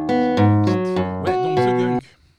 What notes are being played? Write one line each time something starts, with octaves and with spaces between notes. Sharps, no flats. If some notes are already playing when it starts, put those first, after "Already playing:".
Already playing: D#2
B3
G#2
F#3
F#2
F#4
B2